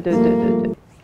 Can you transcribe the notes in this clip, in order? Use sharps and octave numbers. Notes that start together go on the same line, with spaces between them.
G2 F3 A3 A#3
G2 F3 A3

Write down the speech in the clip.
对对对对对。